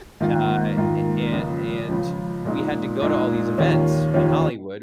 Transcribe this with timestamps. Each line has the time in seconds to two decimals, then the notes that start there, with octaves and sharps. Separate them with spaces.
0.20 G#2 D#3 A#3 F4
0.77 G#2 D#3 A#3 F4
1.32 C#2 C#3 F3
1.88 C#2 C#3 F3
2.45 A#2 G#3 D#4
3.02 A#2 G#3 D#4
3.58 D#2 D#3 C#4 F4
4.14 D#2 D#3 C#4 F4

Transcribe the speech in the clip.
uh, and and we had to go to all these events in Hollywood.